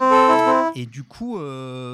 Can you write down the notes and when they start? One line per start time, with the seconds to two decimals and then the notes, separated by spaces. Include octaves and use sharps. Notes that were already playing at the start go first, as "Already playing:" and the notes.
Already playing: C4
0.11 A4
0.28 E4
0.46 C4